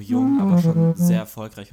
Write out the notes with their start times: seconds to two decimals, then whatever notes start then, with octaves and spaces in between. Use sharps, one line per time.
0.09 B3
0.18 C4
0.27 C#4
0.39 G3
0.51 F3
0.62 E3
0.74 E3
0.98 F3